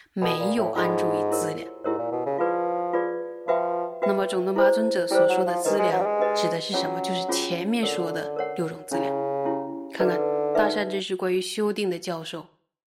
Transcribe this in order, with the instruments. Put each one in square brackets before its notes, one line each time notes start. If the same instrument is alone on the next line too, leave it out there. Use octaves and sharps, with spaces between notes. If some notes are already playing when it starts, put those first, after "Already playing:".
[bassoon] B2 [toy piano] F4 A4 D5 G5 B5
[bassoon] A#2
A2
[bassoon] G#2 [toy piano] F4 A4 D5 G5 B5
[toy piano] E4 G4 A#4 C#5
[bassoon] G#2 [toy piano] E4 G4 A#4 C#5
[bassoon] A#2
B2
C#3
[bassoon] F3 [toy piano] F4 G#4 B4 D5
[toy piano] F4 G#4 B4 D5
[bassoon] F3 [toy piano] F#4 B4 E5 G5
[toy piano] F#4 B4 E5 G5
E4 G#4 C5
[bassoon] G3 [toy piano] E4 G#4 C5
[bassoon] F#3
F3
[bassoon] D#3 [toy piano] D4 G4 B4 D#5
[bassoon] G#3
F#3
G3
G#3
[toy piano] D4 G4 B4 D#5
[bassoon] F#3 [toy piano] C#4 F4 G#4 C#5 F#5
[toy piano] C#4 F4 G#4 C#5 F#5
[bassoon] D3 [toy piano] A#4 C#5 F#5
[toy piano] A#4 C#5 F#5
[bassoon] C#3 [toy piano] C#4 E4 G4
[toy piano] C#4 E4 G4
[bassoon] D3 [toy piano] D#4 G#4 B4 E5
[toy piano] D#4 G#4 B4 E5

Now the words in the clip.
没有安住于资粮。那么种敦巴尊者所说的资粮指的是什么？就是前面说的六种资粮。看看大善知识关于修订的教授，